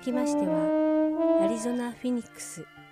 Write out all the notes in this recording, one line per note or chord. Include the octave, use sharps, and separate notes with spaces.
D4
D#4
E4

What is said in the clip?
続きましては、アリゾナ・フィニックス